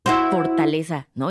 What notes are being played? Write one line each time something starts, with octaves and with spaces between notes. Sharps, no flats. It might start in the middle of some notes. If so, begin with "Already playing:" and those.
E4 F#4 C5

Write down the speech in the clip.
fortaleza, ¿no?